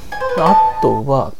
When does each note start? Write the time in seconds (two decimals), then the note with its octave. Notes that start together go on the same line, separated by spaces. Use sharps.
0.12 G#5
0.21 C5
0.29 B4
0.38 D#5
0.46 A5